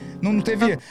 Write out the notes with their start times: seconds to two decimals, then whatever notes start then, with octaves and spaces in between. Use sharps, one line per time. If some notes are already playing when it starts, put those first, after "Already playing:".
Already playing: F2 C#3 F#3 B3
0.30 A#2 G3 C4
0.61 A#3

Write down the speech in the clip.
Não, não teve.